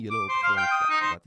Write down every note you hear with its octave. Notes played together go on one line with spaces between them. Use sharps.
D6
C5
F5
G5
D#6
D#4
C5